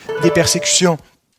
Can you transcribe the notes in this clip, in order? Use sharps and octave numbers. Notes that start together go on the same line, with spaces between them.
E3 A4
B4
E3 A4 D5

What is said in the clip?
des persécutions.